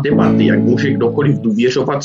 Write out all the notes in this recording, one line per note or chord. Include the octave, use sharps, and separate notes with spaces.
A2 E3 A3 C#4